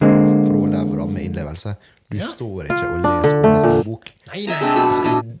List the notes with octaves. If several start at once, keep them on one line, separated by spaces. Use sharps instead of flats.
D3 G#3 A#3 C4
F4
D4
D3
A3
A#2
D#5 E5 G#5 A#5
G#3 A3 C4 D4
B2 A4 B5
B2 D4 E4 D#5